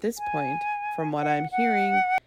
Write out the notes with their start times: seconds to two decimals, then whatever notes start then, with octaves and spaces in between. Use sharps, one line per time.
0.18 G#5
1.18 F#5
1.52 F#5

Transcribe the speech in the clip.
this point, from what I'm hearing,